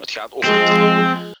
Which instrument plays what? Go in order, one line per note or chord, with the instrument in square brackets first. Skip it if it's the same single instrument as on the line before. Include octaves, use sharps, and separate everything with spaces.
[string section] F3 G#3 [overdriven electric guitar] C4